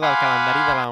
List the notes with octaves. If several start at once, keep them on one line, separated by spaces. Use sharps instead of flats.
F5 F#5 G#5 B5 C6 D6